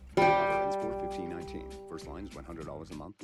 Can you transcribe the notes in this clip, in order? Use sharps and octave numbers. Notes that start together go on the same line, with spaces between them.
G3 G4